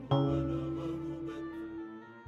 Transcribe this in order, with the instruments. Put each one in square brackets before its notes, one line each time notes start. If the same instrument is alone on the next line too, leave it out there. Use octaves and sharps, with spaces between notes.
[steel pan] C#3 [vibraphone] E4